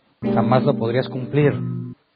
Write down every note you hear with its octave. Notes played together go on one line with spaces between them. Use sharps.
B2 G#3 A#3 D4 G4
B2 F3